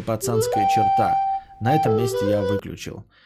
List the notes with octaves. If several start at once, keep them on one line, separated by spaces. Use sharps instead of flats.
G4
A4
B4
G5
G5
A4
G4
B4
C5
B4